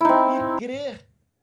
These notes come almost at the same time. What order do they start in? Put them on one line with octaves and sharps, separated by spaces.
E4 D#4 C4